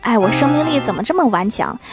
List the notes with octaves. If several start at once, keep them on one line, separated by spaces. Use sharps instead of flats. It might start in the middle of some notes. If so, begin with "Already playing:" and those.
C3 C4 D#4 G4 F5 G#5 E6
B2 B3 A5 C6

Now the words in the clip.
哎。”我生命力怎么这么顽强？